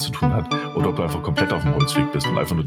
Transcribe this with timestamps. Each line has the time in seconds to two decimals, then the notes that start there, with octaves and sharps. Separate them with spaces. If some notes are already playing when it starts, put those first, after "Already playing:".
Already playing: D3
0.23 B3
0.51 D3 D6
0.80 D3
1.09 D3
1.37 D4 F#6
1.66 D3
1.80 D6
1.95 D4
2.24 B2 B5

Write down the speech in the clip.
zu tun hat, oder ob du einfach komplett auf dem Holzweg bist und einfach nur